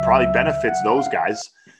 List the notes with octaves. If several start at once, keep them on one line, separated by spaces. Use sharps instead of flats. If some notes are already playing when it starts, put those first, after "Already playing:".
Already playing: C#2 C#3 F#3 E5
F#5
F5